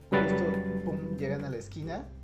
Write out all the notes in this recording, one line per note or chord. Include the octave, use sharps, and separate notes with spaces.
C#3 F#3 G3 B4 A6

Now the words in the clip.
justo, pum, llegan a la esquina